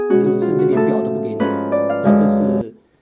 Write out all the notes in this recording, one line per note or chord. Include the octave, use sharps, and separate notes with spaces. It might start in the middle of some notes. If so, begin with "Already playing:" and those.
Already playing: B3 G#4
B2 G#3 C#4 F#4
F#4
F4
F#4
A2 F3 A3 A4
G#2 F3 G#3 C#4 B4
D5
F5
F#2 D3 G#3 C#4